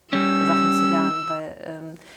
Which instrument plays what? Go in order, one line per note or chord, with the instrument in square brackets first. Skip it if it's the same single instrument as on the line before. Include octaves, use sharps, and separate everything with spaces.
[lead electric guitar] G3 C#4 [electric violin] E6